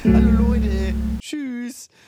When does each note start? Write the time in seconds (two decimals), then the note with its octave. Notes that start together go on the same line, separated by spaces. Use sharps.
0.05 C2 G#2 F#3 G#3 A3